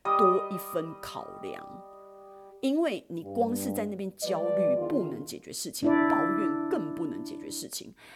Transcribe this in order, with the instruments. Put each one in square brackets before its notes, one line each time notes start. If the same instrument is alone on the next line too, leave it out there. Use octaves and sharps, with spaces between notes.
[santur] G3 D#5 D#6
[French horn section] G2
F3 G3 G#3 B4 D5
E2 D#3 F4
[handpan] D4 E4 D5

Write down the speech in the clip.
多一分考量。因为你光是在那边焦虑，不能解决事情；抱怨更不能解决事情。